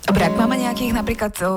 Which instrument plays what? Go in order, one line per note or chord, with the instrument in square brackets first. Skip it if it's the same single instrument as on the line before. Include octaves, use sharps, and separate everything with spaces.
[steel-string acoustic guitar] F#3 G#3 C#4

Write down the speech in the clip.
Dobre, ak máme nejakých napríklad